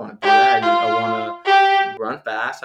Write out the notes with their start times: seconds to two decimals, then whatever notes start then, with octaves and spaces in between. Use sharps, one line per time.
0.22 G4
0.63 F4
1.45 G4